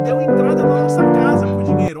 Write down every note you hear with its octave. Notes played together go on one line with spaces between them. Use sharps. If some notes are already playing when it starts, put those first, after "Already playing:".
Already playing: D3 C5
C5
G3 B3 B4
A#4
D3 B4
F3 A#3 D4
G2
D3 F#3